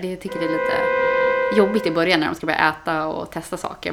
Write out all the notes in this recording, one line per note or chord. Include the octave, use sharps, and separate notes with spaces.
B4 C5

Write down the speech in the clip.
Det tycker det är lite jobbigt i början när de ska börja äta och testa saker.